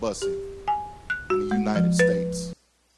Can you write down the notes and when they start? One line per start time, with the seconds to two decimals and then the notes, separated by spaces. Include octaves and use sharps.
0.22 G4
0.68 G#5
1.10 F#6
1.30 F#4
1.51 G#3
1.76 F3
1.99 B4